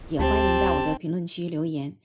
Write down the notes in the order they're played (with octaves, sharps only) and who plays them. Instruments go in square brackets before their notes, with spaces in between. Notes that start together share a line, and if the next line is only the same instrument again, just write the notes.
[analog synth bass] D2 [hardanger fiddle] C4 [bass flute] G4 [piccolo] A5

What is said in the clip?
也欢迎在我的评论区留言。